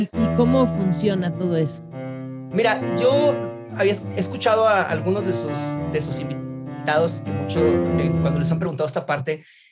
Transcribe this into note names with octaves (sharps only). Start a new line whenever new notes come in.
E2 E3
E2 E3
D3
A#2
A#2
C3
C3
A#2
A#2
A2
G2
A2
A#2
D3
E2 E3
C3
D3
A2
G2 G3
F2 F3
E2 E3
E2 E3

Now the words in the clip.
Y, y, cómo funciona todo eso? Mira, yo había escuchado a algunos de sus, de sus invitados que mucho, eh, cuando les han preguntado esta parte,